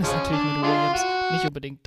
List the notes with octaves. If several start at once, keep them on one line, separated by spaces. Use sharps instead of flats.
F3 G#3 C#4
D4
G#3 D4 F4
F#4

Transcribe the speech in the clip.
es natürlich mit Williams nicht unbedingt